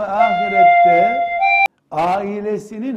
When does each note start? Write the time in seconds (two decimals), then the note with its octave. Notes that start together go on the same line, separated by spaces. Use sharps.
0.19 F5
1.40 G5